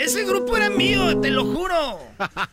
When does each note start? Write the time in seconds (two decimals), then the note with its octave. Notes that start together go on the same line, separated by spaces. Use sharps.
0.07 B3
0.30 B3
0.54 G#3
0.77 C3
1.01 G#3
1.24 G#3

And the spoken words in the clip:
Ese grupo era mío, te lo juro.